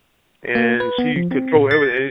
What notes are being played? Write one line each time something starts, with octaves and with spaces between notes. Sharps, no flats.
A#3
B4
B3
F3
C4
A#2
A6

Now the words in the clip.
and she controlled everything.